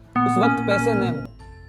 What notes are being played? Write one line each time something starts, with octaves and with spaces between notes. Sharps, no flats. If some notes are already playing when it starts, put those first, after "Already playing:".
A#2 B3
A#3
C#4
A#2
C#4
A#3
B2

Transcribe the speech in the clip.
उस वक्त पैसे न हो